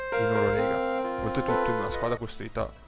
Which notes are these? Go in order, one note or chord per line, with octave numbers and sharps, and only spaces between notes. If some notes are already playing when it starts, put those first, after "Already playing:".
Already playing: C5
A#4 F5
A#4
C4
F4
A4 B4
D#5